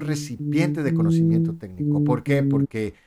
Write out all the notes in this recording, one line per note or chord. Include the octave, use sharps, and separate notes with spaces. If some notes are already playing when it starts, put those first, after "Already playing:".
Already playing: D3
D3
E3
D3
C#3